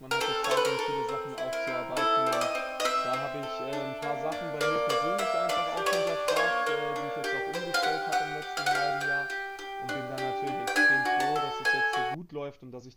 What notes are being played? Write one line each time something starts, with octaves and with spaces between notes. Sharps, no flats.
A#4
C4 A4
C#5
A4 C5
B4
A#4
A4
C4
E4
A#4
C4
E4 A4
C4
D5
D#5
C4
D#5
C4 E5
C4
A4
D4
A#3
D4
A#3 D5
A#3 D5
A#3 E5
D4 D5
G4
C#5
D5
D4
C5
A#3 C#5
A#3
D4
G4
G4 C5
F5
G4 F#5
G4 F#5
G4
F5
F#5
G4 F5
G4 G5
G4
G4
D4
G4
D4
G5
D4 G#5
F#4
A5
A4
A4 G#5
F#4